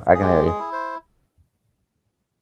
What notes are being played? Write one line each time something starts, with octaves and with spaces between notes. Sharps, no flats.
G#4
G#3 G4
G#4
E4
C5